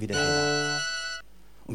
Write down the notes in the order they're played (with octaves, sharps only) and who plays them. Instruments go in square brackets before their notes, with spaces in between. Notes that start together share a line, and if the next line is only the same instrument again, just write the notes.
[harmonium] D3 [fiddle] E5 F#6